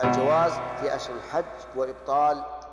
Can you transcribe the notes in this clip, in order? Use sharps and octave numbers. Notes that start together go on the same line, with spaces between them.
G#1 B2